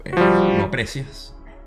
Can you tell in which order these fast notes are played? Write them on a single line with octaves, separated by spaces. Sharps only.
F#4 F3 G3